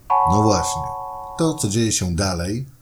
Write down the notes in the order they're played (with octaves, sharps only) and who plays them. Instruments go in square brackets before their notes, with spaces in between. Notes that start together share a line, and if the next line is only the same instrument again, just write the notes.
[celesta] C#5 F#5 G#5 A5 B5 C#6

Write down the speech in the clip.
no właśnie, to co dzieje się dalej,